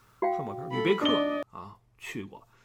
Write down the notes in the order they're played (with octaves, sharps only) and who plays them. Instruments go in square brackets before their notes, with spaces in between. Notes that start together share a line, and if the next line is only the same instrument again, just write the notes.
[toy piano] F#4 F5 G5
[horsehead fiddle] A4 B5
[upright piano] D4 G7 [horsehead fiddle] D5 D#5